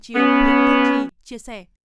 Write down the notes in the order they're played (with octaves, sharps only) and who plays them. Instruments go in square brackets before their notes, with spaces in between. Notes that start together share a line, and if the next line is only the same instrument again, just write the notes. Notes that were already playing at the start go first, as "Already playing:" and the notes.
[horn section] B3 [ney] C#4